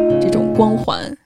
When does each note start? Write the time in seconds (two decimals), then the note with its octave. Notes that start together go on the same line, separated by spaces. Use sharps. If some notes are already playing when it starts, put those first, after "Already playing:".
Already playing: A3 D#4 F4
0.10 C#3
0.33 A3
0.55 C3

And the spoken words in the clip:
这种光环。